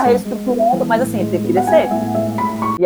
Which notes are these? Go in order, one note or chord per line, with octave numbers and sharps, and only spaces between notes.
G#3
B3
E3
A2
G#3
B3
F#5
B3 G#5
A2 E5
G#3 E5
A2 B5
C#6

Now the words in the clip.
reestruturando, mas assim, ele teve que descer. E